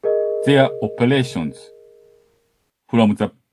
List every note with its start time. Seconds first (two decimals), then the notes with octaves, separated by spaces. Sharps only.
0.04 G#4 A#4 D#5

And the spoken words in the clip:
their operations from the